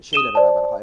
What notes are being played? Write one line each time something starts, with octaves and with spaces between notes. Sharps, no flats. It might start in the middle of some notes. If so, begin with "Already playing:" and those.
D#6 D#7 E7 G7
C5 D5 A5